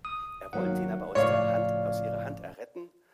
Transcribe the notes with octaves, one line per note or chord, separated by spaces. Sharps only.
D#6
D#3 F#3 A#3 F#5
A2 C#3 F3 C#5 D5 F5